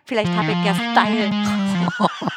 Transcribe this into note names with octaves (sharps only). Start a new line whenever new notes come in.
F3
D#3
F3
A#3
G#3
A#3
G#3
G#3
G3
F3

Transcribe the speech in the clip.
Vielleicht habe ich ja Style.